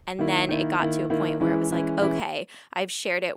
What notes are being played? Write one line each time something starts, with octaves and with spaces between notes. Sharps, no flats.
D#3 A#3 E4
D#3 A#3 E4
D#3 A#3 E4
D#3 A#3 E4
E3 G#3 C#4 E4
E3 G#3 C#4 E4
E3 G#3 C#4 E4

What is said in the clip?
And then it got to a point where it was like, okay, I've shared it